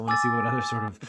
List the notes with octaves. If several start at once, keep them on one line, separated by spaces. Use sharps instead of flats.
G#5 D6 E6 A6